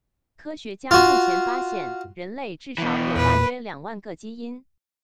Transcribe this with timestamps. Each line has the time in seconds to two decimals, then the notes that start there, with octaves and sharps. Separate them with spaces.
0.91 F4 F#4
2.78 B2 E3
3.16 E2 A#2 B4